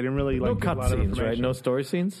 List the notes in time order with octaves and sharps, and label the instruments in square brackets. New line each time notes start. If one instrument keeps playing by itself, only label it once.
[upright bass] F#2
F#2
G#2
A2
G#2
F#2
E2
F#2